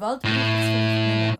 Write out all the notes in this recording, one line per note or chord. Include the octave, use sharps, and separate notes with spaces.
A2